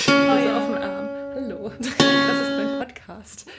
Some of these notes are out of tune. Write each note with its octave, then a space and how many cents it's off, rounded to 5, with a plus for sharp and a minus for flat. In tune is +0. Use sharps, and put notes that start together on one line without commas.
C#4 +20
C#4 +5